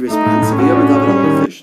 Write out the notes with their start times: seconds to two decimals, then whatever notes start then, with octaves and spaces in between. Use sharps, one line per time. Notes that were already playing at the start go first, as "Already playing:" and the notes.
0.10 A3 D#4
0.26 A2
0.42 A2
0.59 C#4 F#4
0.75 D4
0.91 D4
1.07 G3
1.24 D#3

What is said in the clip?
responds, David Achish,